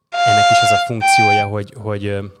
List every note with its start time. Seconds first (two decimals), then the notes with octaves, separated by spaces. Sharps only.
0.16 F5
1.03 G5